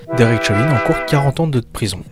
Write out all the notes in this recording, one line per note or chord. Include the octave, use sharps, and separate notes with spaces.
E4 G4 B4 E5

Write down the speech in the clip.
Derek Chauvin encourt 40 ans de prison.